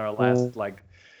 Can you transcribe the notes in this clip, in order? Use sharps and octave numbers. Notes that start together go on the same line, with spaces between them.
B2